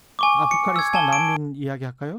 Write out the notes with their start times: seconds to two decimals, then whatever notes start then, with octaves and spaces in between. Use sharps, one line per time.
0.19 G#5 C#6 D6
0.51 C#7
0.76 E6 G#6
0.94 G#5 A5 G7
1.13 D7